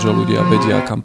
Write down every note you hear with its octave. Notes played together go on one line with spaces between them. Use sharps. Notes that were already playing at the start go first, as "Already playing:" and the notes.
Already playing: F3
F3
C3
B2